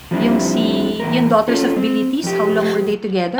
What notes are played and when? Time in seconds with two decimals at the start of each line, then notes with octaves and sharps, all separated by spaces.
0.11 F3 G3 C4 D4 E4
1.00 E2 A2 A#4
1.48 C#4 F4 A4
1.77 C4
2.24 F2 G4